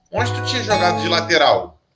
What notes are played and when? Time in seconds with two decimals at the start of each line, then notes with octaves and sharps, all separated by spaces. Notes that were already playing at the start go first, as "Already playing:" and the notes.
0.18 G#2 F#4 B4
0.70 A3 C#5 G#5 C#6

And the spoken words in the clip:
Onde tu tinha jogado de lateral